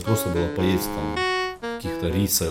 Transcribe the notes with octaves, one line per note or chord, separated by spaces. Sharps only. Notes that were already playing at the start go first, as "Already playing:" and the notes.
C#4
D3
G#2
F#4
A#3
E3
B2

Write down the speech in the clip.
просто было поесть там каких-то риса